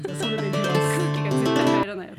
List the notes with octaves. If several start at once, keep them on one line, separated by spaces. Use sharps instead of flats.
D3
A3 E5
D3
A3 D5
C5
D3 A4
A3
D3
A3
C3
A3 E4
D4
C3
E4